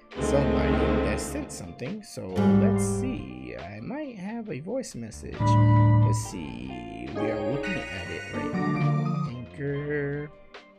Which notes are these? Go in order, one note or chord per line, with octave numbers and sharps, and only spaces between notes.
C#2 D#3 G#3 A3 C4
G#2 G3
D2 A2 G3 D4 B5
D#4 G#4 C#5 G5
F#6 A#6 B6 C#7 D#7 F7
A#3 D4 A4
D3 F#3 D6 A#6
D3 F3 D6 D7
D#6